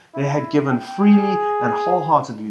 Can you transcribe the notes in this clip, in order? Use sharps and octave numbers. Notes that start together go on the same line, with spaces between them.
E4
G5
G#4